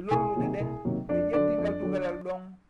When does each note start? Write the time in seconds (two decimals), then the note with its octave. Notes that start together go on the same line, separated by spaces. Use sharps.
0.11 C2 G#4 G#5
0.36 C3 D#3 F#3 A#3
0.60 C2
0.85 C3 D#3 F#3 A#3
1.09 F2 D4 D5
1.33 D3 F#3 D4 D5
1.58 F2
1.82 D3 F#3